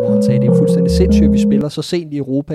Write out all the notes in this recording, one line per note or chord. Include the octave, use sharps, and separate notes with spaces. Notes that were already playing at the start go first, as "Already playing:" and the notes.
Already playing: B4 C#5
G#3
C3
F3 A#4 C5
F3
D2
G#3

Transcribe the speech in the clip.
hvor han sagde, det er jo fuldstændig sindssygt, at vi spiller så sent i Europa